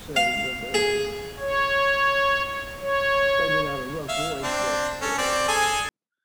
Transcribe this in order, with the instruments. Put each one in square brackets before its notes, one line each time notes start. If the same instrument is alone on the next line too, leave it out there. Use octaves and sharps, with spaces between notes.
[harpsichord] F5
G#4
[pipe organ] C#5
C#5
[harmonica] E5 F5
C4 D4
C#4 A4
C4 D5
G#4 A4 G#5